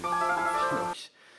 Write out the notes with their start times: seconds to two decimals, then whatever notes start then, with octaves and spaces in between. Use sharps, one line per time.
0.04 F3 D6
0.12 G#5
0.21 F3 E5
0.29 F5
0.36 E4 G#5
0.45 E5
0.53 A3 D5
0.62 C5
0.70 F3